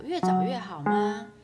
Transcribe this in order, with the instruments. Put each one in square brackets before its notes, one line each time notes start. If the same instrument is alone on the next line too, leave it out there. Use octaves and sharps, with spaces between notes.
[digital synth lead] F#3
G#3